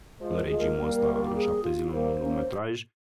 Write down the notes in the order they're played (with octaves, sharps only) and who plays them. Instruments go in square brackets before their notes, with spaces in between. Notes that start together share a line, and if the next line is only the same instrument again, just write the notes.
[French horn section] F3 G#3 [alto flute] C5
[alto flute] A#4
[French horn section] F3 G#3 [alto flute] G#4
[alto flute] A#4
[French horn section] G3 A#3
[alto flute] G4
G#4
F4
[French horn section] G3 A#3 [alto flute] C5
[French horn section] A#3 C#4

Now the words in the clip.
în regimul ăsta, în șapte zile în lungmetraj,